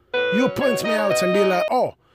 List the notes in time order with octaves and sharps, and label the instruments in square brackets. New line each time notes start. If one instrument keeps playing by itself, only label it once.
[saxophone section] A2 B4
F#3 C#4
B2 C#5
G#3 D#4 D#5
C#5
B2 D#5
G#3 D#4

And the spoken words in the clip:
You point me out and be like, oh,